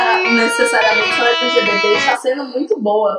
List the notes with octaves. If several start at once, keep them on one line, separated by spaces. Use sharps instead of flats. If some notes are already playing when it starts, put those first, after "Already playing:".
Already playing: F#4
A#4
B4
A#4
F#4
E4
E4
C#4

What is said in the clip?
necessariamente são LGBT, está sendo muito boa.